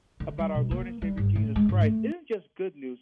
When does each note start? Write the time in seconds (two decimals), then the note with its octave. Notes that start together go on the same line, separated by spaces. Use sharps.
0.20 D3
0.38 G3
0.55 B2
0.71 A#3
1.02 G3
1.17 G1
1.36 A2
1.56 G#3
1.69 G#2
1.81 A3